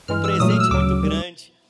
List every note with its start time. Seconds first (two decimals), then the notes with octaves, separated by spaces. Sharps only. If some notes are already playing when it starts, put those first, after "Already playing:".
0.08 G2 E3 G#3 F6
0.24 E6
0.40 A#2 F#3 A3 D#6
0.50 F6
0.60 E6
0.71 D2 C#3 F#3 D6
1.03 D#3 G3